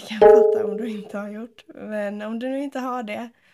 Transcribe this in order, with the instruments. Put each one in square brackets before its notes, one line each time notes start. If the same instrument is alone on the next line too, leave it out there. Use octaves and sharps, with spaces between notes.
[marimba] G#4 A4 D#5 G#5